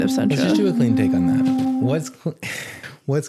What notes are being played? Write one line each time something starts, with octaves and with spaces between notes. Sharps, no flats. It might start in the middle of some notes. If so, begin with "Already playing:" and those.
Already playing: C4
C4
D#4
C4
A#3
C4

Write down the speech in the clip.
Let's just do a clean take on that. What's what's